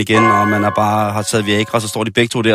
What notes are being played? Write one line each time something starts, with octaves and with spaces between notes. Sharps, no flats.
C#5 F#5 C6 C#6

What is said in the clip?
igen, og man er bare har taget Viagra, og så står de begge to der.